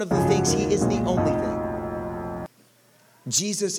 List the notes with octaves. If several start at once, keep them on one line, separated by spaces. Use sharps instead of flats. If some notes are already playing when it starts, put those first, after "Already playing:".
G#1 F#2 C#3 F3 G#3
G#4
F#4
D#2 D#3 A#3
B1 A#2 G#3
F1 F2 F3 D#4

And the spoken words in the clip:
of the things, He is the only thing. Jesus